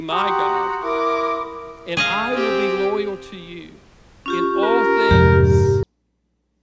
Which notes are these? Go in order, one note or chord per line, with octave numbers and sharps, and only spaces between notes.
F#4 G4 A#5 C6 D#6
E4 A#4 D6
G#4 D#5 F5
C4 G4
C#4 F4 G4
A#4
F2 G#2 C3 G4